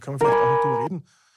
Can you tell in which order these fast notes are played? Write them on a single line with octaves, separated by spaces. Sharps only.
A#4 D6 G#5 B5